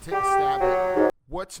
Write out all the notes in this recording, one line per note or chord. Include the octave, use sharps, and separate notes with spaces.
G4
F#3
G#2